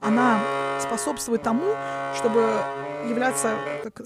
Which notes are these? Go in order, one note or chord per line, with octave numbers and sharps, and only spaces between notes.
C#3
D3
C#3
D3
C#3
C#3
D3
C#3
D3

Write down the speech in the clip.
она способствует тому, чтобы являться, как